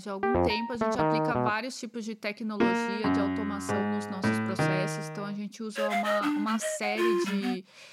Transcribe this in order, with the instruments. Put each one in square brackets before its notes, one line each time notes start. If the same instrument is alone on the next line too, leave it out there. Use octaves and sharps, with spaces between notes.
[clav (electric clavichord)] G4
F2
A#5
A3
D#3
B2
[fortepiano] A#3
F#2
G#2
A2
D#3
[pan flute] C#5
F5
D#5
D4
A3
D#5
F#5
F4
G3
B3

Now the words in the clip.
Já há algum tempo a gente aplica vários tipos de tecnologia, de automação nos nossos processos. Então a gente usa uma, uma série de,